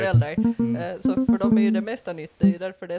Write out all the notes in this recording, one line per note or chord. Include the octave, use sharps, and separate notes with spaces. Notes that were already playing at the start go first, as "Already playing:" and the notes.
A#2
A3
A#3
A#3
C4
C4
A#3
A#3
A3
G3